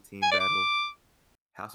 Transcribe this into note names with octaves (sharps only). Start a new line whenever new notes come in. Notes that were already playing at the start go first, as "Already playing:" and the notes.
G#5
D5
D6